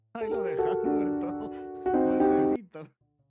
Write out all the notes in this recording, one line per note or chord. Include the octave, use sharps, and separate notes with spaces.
A4
G4 A#4
F#4 A4
D4 F#4
F#4
C4 D#4
D#4 G4